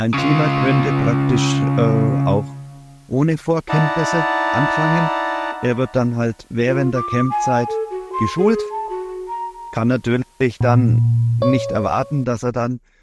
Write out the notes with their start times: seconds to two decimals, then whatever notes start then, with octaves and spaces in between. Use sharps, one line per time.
0.14 C#3 F4
3.69 D#4 E4 D5 F#5 A5 A#5
6.67 F4
6.95 D6
7.30 G#5
7.68 A4
7.90 F#4
8.13 C6
8.38 G#4
8.71 A5
8.89 F#4
9.28 A#5
10.61 A#2
11.42 C#5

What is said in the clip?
Ein Teamer könnte praktisch äh, auch ohne Vorkenntnisse anfangen. Er wird dann halt während der Campzeit geschult, kann natürlich dann nicht erwarten, dass er dann